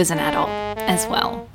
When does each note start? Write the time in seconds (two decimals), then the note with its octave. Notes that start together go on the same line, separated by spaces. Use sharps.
0.13 D4
0.44 G#3
0.76 A3
1.08 A#3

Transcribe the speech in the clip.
as an adult as well.